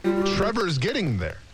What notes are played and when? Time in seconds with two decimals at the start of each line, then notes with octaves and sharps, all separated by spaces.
0.04 G3 F4
0.16 F4
0.22 G4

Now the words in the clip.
Trevor's getting there,